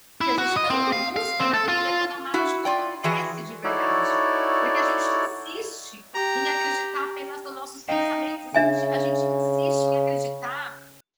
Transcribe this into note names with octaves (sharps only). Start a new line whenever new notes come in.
E4
F#4
D#5
C4
F5
F5
C4
A4
F4
E4 F#4
F4 D5 G5
E3 F#4 G#4
D#4 E4 F#4 A4 C#5 D5
G4 A#5
D#4 D#5 F5 G5
C#3 D4 E5 G#5